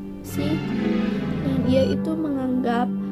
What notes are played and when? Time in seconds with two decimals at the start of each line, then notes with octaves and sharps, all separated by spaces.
0.20 G2 C#3 F#3 A4 F5
0.58 A3 B3 C4 E4 G#4
1.08 F2 D3 E3 C4
1.61 F#6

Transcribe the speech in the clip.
sih? Nah dia itu menganggap